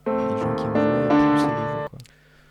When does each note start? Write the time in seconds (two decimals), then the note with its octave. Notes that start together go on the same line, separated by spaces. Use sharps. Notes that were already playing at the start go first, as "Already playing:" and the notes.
0.06 A3 C4
0.41 D#2
0.75 A3 D4
1.10 D3 D4
1.44 D3